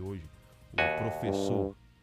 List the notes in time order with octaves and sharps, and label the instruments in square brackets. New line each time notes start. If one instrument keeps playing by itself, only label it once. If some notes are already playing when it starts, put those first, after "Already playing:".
[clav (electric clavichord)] D#2 F#4 G#5
[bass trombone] G2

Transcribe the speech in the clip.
hoje, o professor